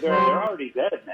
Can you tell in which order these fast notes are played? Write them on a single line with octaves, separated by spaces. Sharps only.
F#3 C5 G3